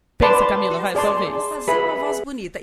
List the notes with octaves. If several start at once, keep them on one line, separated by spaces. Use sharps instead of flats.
B4 D5 A5 C6
G#4 D5 A5 C6
G#4 B4 E5 B5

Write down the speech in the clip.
Pensa, Camila, pensa vai, sua assim, vez. Eu vou fazer uma voz bonita.